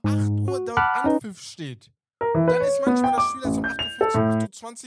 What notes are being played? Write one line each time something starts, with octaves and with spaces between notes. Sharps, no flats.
G#2
F#4
F#5 A5 B5 D6 F6 F#6
C#4 D#4 B4
A#4
E3
B4
C#5
B3
G5
D6
A1
G6
F7
A4
A2